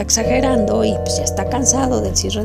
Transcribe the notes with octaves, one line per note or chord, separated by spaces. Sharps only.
A#4 B4 D5 D#5 F#5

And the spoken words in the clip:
exagerando y pues ya está cansado del cierre